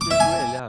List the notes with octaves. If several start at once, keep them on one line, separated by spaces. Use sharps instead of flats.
D6
E5
G#5